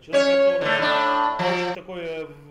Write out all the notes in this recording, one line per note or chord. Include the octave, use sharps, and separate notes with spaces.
C#4 C#5
D3 A3
A2 D4
F3